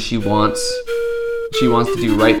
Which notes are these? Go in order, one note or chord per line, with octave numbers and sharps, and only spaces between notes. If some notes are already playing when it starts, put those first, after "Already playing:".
B4
A#4
A4
G4
F4
D4
D#4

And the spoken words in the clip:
she wants she wants to do right